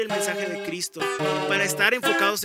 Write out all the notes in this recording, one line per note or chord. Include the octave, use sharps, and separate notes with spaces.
G3
B3 G4
D3 F#3
C4 E4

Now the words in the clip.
el mensaje de Cristo, para estar enfocados